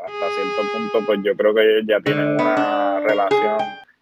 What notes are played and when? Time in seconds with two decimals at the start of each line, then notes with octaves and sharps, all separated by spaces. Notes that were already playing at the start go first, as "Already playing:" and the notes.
0.11 G#4
2.06 D3
2.39 B3
2.57 D4
3.09 A#4
3.31 G#4
3.59 G5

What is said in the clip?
Hasta cierto punto pues yo creo que ya tienen una relación